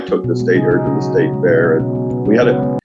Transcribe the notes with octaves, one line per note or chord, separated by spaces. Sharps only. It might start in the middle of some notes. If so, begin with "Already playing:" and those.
Already playing: C#4 F#4
F#3
B2
G#3
C#3 D#4 G#4
F#3 D#4 G#4
C#3 C#4 F#4
F#3
C#3
G#3
B2 B3 D#4
F#3
B2 C#4
F#3
B2 B3
F#3 C#4
C#3 B3
C#4
G#3
B3